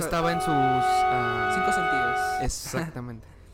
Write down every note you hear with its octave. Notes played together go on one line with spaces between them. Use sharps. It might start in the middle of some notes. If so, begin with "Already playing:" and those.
F#4 G#4 E5 F#5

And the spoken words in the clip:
estaba en sus... ah, Cinco sentidos. Exactamente.